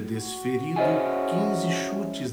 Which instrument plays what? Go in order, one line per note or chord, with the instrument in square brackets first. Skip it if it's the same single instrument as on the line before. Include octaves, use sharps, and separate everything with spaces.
[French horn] F#4
[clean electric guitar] C#4 E4 G#4 [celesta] C5 D#5 G#5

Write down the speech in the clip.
desferido 15 chutes